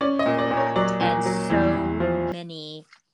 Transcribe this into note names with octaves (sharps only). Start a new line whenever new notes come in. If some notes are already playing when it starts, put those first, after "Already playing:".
C#4 D5
D#5
A#2
D5
A#2
C#5
F#3 D5
A#2
F#3
E2
E2
F3